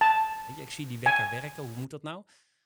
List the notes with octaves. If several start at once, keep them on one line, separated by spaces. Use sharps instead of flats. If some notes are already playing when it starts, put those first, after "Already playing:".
A5
G#5